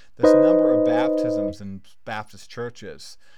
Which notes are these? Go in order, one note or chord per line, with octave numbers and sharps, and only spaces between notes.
D#4 B4 C5 D#5